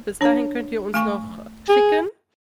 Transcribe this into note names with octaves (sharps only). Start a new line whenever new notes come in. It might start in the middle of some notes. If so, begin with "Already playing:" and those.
D4 C#5 A#5
A3 G#5 C#6
G#4